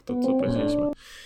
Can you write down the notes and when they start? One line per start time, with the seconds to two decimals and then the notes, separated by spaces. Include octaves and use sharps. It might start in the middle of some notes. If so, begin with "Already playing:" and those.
0.09 B3
0.24 C4
0.40 C#4
0.56 D4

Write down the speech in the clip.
To co powiedzieliśmy.